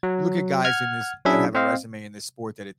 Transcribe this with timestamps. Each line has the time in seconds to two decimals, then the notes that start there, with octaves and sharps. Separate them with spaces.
0.03 F#3
0.64 F#5 F6 G#6
1.25 F#3 C#4 D4 E4 G#4 E5
1.55 C4 C5 D#5 F5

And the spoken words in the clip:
You look at guys in this that have a resume in this sport that it